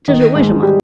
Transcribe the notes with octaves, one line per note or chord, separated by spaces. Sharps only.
D#3
G#2
G3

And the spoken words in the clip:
这是为什么？